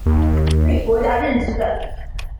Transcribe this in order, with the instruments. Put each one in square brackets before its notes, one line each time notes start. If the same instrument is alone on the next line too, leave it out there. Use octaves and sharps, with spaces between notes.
[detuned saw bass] D#2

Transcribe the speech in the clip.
对国家认知的，